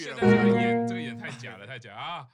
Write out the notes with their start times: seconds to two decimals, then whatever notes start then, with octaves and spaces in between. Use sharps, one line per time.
0.21 A#2 G#3 F#4 A#4
0.53 A#3